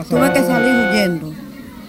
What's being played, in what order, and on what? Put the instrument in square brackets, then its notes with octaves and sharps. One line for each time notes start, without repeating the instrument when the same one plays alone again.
[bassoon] F3 [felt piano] D5 [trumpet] F#5
[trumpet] F#5